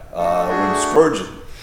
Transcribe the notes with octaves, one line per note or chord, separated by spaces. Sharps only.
A3 D4 F#4 A4
G#4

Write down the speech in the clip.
Uh, when Spurgeon